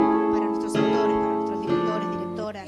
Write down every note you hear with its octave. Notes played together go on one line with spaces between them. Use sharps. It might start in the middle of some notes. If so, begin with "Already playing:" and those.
Already playing: A3 C#4 E4 G#4
A3 C#4 E4 G#4
F3 A3 D4